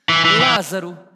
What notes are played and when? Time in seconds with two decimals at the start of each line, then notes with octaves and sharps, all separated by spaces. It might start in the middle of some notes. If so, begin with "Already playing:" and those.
0.09 E3
0.25 E3
0.41 E3